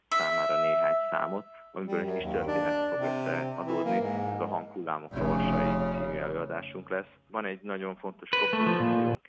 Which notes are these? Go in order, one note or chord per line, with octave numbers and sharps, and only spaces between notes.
E5
G3
F#2
D#2
D4
C3
E3
A#3
G#2
F1 C#3
B4
A3
F3
A#2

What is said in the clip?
számára néhány számot, amiből egy kis történet fog összeadódni. Ez a Hanghullámok lovasai című előadásunk lesz. Van egy nagyon fontos koprodukciónk